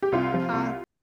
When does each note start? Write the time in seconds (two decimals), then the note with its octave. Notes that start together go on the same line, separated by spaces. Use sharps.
0.02 G4
0.12 C2 F4
0.32 C3 F3
0.53 C2